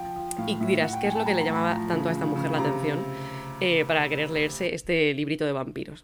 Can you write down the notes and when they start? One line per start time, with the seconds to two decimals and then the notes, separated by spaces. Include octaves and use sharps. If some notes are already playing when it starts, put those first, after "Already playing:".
Already playing: F3 G5
0.16 F3
0.38 A2 F5
0.60 A2 E5
0.82 A2 F#5
0.93 G5
1.04 A2 G#5
1.15 A5
1.26 F#3 A#5
1.41 A#5
1.48 A2
1.55 B5
1.70 F3 A#5
1.92 C#3
2.14 C#3
2.36 C#3
2.58 C3 A#5